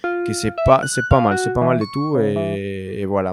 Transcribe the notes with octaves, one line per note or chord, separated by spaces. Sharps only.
F4
E5
F#6
F5
F#4
E3
C#6
C#3
E3